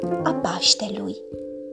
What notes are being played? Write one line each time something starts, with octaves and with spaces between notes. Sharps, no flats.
F3
F4
D#3
C4
C#4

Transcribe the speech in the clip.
a Paștelui.